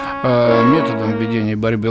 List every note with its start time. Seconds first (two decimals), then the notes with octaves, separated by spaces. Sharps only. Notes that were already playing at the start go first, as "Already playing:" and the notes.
Already playing: C#4
0.45 A#3 C#4 E4 A#4 C#5
1.00 A#3